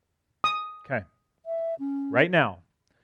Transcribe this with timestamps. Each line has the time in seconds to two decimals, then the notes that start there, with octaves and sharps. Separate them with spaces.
0.44 D#6
1.46 E5
1.79 C#4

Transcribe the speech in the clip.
Okay. Right now,